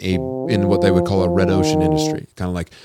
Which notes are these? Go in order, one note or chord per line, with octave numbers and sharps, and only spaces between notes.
C3
F3
F3
D#3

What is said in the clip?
a in what they would call a red ocean industry. Kind of like